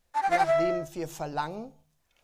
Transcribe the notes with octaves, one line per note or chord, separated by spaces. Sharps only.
A5
G5
F5
G5
E5